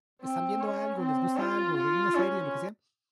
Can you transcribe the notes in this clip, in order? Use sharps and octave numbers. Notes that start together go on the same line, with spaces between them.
C4
C#4
C4
F4
F4
C#4